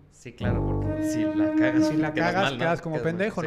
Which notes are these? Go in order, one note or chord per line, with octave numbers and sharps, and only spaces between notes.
G1
D#4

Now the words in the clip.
Sí, claro, porque si la cagas. Si la quedas cagas, mal, ¿no? quedas como Quedas mal, pendejo, sí.